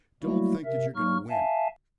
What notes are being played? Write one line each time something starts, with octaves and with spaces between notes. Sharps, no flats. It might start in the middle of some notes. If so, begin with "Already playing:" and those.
F#3 G3 A3 A#3 E4 F#4
C3 A#4 E5
F#3 A#3 D#4 C#6 F6
E5 F5 G#5 A5